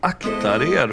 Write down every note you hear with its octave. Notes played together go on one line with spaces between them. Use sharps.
G#3 B3 E4 A4 C5 D#5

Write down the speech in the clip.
aktar er